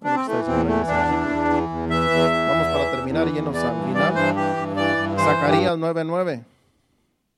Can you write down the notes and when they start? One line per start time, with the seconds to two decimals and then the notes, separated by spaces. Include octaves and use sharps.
0.04 D4
0.15 C4
0.26 E3 A3
0.47 E2 C4
0.68 E3 A3
0.87 E2 D4
1.09 E3
1.29 E2
1.49 E3
1.70 E2
1.90 E3 E5
2.11 E2
2.31 E3
2.51 E2
2.72 E3
2.92 E2
3.13 E3
3.33 E2
3.54 E3 D5
3.74 G2
3.94 E3 D5
4.15 G2 C5
4.36 E3 G4
4.56 G2
4.76 E3 D5
4.97 G2
5.17 E3 C5
5.38 G2
5.49 G4